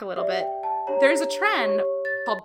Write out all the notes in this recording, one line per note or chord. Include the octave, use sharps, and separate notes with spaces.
G4 D5 E5
G5
A5
D4 G4 C#5 A#5
G4 C#5 C#6
A6